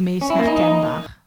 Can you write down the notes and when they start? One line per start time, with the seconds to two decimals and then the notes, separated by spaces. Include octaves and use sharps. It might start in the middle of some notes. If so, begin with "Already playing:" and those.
0.21 C#4
0.30 E4
0.39 A#3
0.47 D#4